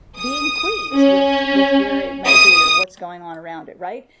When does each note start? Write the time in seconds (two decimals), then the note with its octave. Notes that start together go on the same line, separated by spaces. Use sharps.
0.18 D#6
0.95 C#4
2.26 D#6